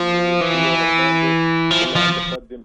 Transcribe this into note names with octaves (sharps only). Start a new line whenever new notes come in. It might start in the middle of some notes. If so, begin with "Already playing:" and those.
Already playing: F3
E3
F3
F3